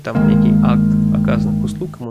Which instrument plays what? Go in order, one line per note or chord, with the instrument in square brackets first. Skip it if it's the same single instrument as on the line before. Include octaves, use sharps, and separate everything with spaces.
[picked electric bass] G1 D#3 G#3 A#3